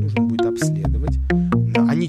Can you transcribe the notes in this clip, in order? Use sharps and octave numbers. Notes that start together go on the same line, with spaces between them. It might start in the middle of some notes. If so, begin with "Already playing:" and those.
Already playing: G#2
A#3
F4
D#3
C2
C2
F3
A#2
A#3